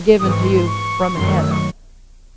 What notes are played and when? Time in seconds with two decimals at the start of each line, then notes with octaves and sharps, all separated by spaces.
0.19 G#2 E3 G#3 C4 D#6
0.30 C#6
0.43 C6
0.55 C6
0.67 C#6
1.15 F#2 D#3 F#3 A3 C6
1.27 C#6
1.38 E6
1.51 C#6